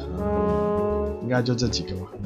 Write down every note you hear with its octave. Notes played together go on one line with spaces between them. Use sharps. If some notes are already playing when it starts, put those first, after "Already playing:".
G#3